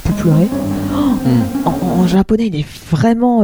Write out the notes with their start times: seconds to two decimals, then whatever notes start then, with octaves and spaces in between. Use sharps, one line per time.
0.12 G#3
0.31 C4
0.51 G#1 G2 C#4
0.71 C4
0.91 C4
1.10 C4
1.25 A#3
1.41 C4
1.55 C#4
1.70 C#2 C#3 C4
1.89 A#3